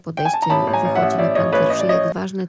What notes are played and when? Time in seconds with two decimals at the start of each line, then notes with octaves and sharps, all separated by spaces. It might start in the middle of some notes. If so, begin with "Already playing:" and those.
0.17 G5
0.25 G#5
0.34 A5
0.42 A#5
0.50 A1 A5 B5
0.67 A1
0.73 G#5 A#5
0.85 A1
0.95 E5 F#5
1.02 A1
1.18 A1 D5 E5
1.35 A1 C#5 D#5
1.53 A1 B4 C#5
1.70 A1 D#5
1.79 D5
1.89 C#5 D#5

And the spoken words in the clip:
podejście wychodzi na plan pierwszy, jak ważne